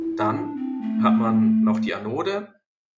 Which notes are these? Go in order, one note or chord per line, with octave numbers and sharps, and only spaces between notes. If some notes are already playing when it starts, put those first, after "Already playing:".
Already playing: E4
D4
C4
A3
A3